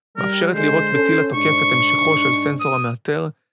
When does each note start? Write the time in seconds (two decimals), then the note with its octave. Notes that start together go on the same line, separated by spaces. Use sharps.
0.17 G3 A#4
0.54 D3 G#3 C5
0.94 C#4 A4
1.34 G#2 D4 C#6
2.60 D#6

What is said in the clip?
מאפשרת לראות בטיל התוקף את המשכו של סנסור המאתר,